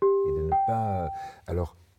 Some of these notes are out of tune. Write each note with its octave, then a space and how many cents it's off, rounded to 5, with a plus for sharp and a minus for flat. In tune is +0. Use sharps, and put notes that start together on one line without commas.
G4 +10
G5 -5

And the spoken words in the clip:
et de ne pas. Alors,